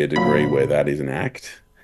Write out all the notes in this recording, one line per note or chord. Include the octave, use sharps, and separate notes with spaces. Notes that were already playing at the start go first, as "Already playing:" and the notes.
A#2 F#3 B5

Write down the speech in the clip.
a degree where that is an act